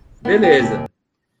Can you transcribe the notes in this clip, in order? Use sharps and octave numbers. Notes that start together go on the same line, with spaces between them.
B3 E4
B3 G4
D#2 C3